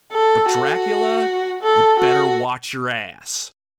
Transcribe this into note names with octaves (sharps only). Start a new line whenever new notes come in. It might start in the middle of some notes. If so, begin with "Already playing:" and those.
A4
F#4
A4
F#4